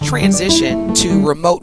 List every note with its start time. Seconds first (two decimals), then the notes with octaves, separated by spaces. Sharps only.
0.01 D3
0.22 G3
0.34 D5
0.49 E4
0.70 A3
0.89 A3
1.10 G3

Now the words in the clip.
transition to remote